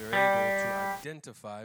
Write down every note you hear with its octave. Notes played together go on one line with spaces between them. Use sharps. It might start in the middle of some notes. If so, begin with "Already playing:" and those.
G3